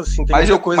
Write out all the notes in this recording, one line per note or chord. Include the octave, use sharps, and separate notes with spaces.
F#1